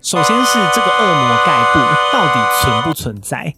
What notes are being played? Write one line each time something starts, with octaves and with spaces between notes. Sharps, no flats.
B4 D5 F#5 C6 D#6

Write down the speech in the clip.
首先是这个恶魔盖布到底存不存在？